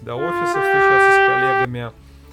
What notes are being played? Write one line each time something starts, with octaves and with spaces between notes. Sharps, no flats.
F4
G4
G4